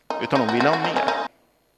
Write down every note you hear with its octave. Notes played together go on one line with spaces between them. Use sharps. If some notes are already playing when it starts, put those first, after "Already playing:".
D#4
D#4
F#4
F#4
F#4
D#4
C#4
D#4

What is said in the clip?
utan hon ville ha mer.